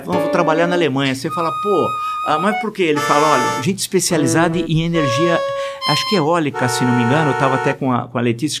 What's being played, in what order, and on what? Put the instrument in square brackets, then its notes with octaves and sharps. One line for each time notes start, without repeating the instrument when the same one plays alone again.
[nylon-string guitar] C#4 D4 G#4 A#4
[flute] D#6
F#5
[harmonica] A#3 D4 A4
[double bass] E3
[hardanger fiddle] C#5
C6
[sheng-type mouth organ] F#4 A4 A#4